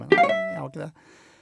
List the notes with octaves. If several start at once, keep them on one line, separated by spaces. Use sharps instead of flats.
G4
F5
C#5
E5